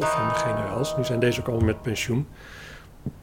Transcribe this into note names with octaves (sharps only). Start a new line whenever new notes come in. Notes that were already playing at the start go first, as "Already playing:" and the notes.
D#3 E3 D#4 B4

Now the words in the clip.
of van de generaals. Nu zijn deze ook allemaal met pensioen.